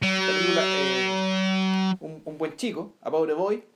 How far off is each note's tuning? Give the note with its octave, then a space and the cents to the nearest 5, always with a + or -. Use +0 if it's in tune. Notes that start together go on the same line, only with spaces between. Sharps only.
F#3 +45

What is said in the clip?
Esta película, eh, un, un, buen chico, a Pobre Boy.